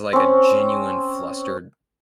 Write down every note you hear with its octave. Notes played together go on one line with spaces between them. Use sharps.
C4 C#4